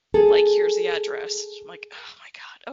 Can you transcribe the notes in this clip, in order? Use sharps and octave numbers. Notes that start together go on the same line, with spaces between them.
G#4 A4